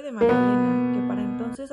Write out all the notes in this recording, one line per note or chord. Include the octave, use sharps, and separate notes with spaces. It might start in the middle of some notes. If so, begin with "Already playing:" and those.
A#3
B2 B3